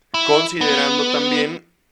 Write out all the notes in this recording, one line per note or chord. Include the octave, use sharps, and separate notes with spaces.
E4
B3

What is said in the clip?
considerando también